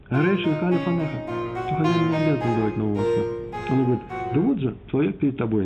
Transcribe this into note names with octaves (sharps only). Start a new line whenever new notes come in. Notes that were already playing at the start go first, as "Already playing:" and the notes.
A#2 F3 F4
D#4
C3 F3 C#4
D#4
A#2 F3 F4
F#4
A#2 F3 F4
D#4
A#2 F3 G#4
A#2 F3 A#4
A#2 F3 G#4
A#2 F3 F#4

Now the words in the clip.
Рейши хали фанеха. То хозяин не обязан давать нового осла. Он говорит, да вот же, твое перед тобой.